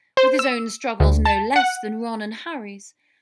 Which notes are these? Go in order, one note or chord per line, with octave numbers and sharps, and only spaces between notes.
C5
E6
D2
A5
F#5